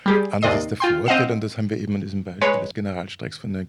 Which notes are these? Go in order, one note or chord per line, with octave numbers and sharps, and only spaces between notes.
G3 G4 G#4
D#2 C3 D5 D#5 C7 D#7
F4 G5 C6
C4 D#5 F5 F#5 C7 E7
G#3 B4 C#5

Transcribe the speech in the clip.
Andererseits der Vorteil, und das haben wir eben an diesem Beispiel des Generalstreiks von den